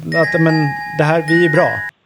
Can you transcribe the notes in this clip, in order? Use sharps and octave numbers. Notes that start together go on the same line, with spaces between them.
A#6
G#5 G#6 B6
G#5
G#5
G#5
F#6 A#6
B5 G#6 B6